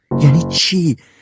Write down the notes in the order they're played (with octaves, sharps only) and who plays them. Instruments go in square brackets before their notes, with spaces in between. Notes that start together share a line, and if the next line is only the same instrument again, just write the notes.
[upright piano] F#1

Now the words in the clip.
یعنی چی؟